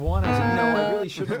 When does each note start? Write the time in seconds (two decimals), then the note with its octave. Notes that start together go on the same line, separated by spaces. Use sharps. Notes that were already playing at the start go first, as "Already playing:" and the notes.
0.06 E2
0.15 G2
0.24 G#2 B3
0.40 A#3
0.58 A#3
0.74 G#3